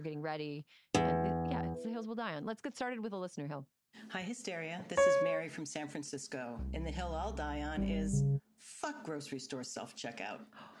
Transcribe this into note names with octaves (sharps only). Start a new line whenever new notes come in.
E2
C#5
C2
G#1 G3
C#3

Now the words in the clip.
getting ready. And yeah, it's the hills will die on. Let's get started with a listener hill. Hi, Hysteria. This is Mary from San Francisco. And the hill I'll die on is fuck grocery store self checkout.